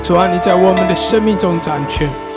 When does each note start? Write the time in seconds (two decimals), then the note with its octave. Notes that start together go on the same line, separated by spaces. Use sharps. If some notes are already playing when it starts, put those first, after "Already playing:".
0.20 D5 F5
0.49 E4
0.77 E4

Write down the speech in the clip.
主啊，你在我们的生命中掌权，